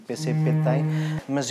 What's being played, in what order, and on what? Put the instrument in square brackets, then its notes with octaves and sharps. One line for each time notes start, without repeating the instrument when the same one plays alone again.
[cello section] D#3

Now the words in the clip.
PCP tem, mas